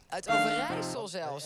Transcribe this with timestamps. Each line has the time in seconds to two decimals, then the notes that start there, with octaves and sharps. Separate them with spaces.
0.28 D#3 A3 D4 F5
0.70 C3 F3 C4 D#4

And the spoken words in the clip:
Uit Overijssel zelfs?